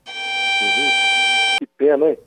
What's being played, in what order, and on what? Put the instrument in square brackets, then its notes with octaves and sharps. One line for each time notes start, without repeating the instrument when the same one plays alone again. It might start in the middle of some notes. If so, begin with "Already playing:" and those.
[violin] G5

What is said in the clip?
Uhum. Que pena, hein?